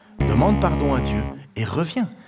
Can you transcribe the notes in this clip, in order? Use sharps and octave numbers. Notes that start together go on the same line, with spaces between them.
C#2